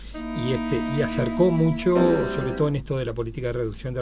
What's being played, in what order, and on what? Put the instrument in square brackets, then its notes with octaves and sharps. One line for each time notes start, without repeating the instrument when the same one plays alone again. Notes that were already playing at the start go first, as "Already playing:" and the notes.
[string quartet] A#3 E4 [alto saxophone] D#4
[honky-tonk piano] E3 F#3 C4 [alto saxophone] G3